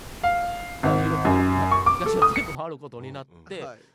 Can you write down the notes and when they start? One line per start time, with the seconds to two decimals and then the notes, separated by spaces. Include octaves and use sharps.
0.23 F5
0.83 G#1
1.25 F#2
1.72 C#6
1.86 D6
2.06 A4
2.22 D#6
2.36 C#7